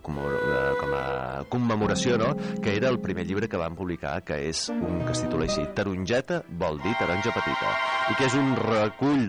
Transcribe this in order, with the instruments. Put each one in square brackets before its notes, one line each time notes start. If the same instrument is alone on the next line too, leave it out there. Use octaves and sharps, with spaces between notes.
[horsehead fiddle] B4
[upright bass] D3 F#3 [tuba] G#3 [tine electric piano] C4
[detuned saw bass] A#3 [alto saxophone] D4
[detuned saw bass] D#3 [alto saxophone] D#5
[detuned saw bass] B2 [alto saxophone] D#4
[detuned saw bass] G3 [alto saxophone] D#5
[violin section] E5 G5 A#5 C6 C#6 F6